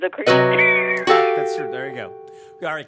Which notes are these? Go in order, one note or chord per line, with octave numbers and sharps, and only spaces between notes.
C3 F#3 F#4 A4 B4 D#5
F#4 G4 A4 F5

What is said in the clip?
Lucretia. Ah, That's true. There you go. All right,